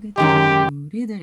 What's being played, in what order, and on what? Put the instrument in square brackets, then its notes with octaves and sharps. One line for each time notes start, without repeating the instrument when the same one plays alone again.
[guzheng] F#2 D#3 G#3 [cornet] G4